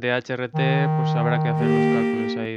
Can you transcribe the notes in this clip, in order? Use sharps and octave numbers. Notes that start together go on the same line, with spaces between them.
D#3
A#3 G4